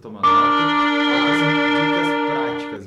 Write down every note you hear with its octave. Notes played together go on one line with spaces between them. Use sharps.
D4 A#4 D6